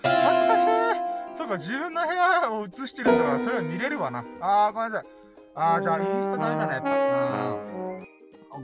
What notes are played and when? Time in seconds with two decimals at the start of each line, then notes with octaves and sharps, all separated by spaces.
0.04 C4 E4 F4
3.06 B3 A#4
5.64 G3
5.96 G3
6.37 D#3
6.83 C#4
7.30 G#2
7.72 F#3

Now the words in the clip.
恥ずかしいそっか、自分の部屋を映してるんだから、それは見れるわな。あー、ごめんなさい。あー、じゃあ、インスタダメだな、やっぱ。うん。